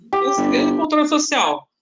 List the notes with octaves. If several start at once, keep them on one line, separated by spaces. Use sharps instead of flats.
G4
G1